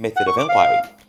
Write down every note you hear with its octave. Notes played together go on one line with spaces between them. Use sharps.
F#5
C#6
D6
F5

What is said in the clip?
method of inquiry